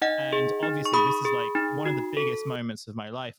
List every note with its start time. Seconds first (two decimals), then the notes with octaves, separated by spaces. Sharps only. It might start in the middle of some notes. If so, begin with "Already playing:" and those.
0.02 D#4 D#5 F#5
0.33 G#4
0.63 D#4
0.85 C#6
0.93 G#4 B5 D#6
1.25 G#4
1.55 D#4
1.86 F#4
2.17 A4